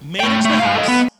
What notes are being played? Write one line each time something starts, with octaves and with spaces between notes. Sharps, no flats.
A3 G5
A3 D#4
G2 F5
A4 D#5
B3